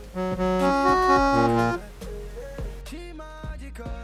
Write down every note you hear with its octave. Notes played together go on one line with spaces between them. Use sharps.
F#3
F#3
C#4
F#4
C#4
A#2
F4